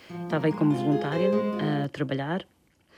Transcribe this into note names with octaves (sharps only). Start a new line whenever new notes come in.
F3
A#3
G#3
F4
G#4
C5
G#3
F4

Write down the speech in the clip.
Estava aí como voluntária a trabalhar